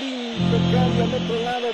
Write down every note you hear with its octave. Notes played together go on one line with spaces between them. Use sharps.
F1 F3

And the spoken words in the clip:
lindo cambio al otro lado,